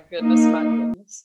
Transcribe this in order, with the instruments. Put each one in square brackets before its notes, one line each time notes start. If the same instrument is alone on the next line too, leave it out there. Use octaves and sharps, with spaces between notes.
[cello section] A#3 D#4